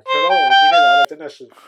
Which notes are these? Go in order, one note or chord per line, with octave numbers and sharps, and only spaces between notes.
C5
G5
G5
F5